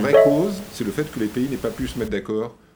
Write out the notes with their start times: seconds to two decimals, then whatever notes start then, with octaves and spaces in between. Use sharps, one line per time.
0.13 A4 C#5 D#5 E5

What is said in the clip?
vraie cause, c'est le fait que les pays n'aient pas pu se mettre d'accord